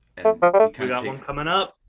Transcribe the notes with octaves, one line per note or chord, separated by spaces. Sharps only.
A3
F3
G3
A3